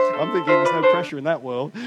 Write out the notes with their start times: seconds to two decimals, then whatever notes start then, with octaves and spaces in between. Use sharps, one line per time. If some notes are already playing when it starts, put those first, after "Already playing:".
Already playing: D4 C5 E5
0.13 A4
0.47 F4 C5 E5
0.65 B4 D5
0.82 D4 A4 C5